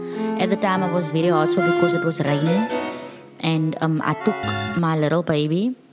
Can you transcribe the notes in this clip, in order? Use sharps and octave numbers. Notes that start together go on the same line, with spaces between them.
A3
D4
F4
F4 F5
F#3 A#3 C#4 D4 D5
D2 A#3 E4 A#4 B4 F5
A5
F#2 B3 D#4 F#4
F#2
E3
A4 E5
C#3 F#4 F5
G#2 F6 A6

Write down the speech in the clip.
At the time, I was very also because it was raining, and um, I took my little baby